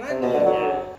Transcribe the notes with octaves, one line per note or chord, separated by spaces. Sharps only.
C3
B2
D3
F#3